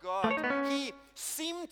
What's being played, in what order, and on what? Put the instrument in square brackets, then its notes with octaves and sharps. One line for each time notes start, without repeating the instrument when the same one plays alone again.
[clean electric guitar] A3
C#5
D#4
B3
C#4